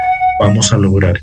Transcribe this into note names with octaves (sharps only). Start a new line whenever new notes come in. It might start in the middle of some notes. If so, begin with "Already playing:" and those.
Already playing: F#5
D#5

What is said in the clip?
vamos a lograr